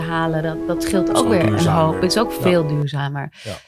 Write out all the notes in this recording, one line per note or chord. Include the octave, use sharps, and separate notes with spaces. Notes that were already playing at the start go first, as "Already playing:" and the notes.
Already playing: G#4 B4
E4
E4
G#4
C#5
E4
E4
G#4
C#5
D5
C#4
F#4
B4
D5
C#4
F#4
B4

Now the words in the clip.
halen, dat, dat scheelt ook weer een hoop. Het is ook veel duurzamer.